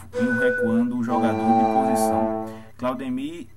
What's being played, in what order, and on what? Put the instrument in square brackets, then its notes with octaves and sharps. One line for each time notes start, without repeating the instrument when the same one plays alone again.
[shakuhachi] B4
[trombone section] A2 [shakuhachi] G5